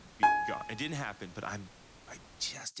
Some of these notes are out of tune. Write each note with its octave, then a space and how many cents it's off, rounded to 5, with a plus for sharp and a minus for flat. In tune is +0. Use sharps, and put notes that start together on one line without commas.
G#5 +15